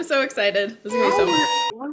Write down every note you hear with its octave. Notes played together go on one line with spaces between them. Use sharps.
B4
A#5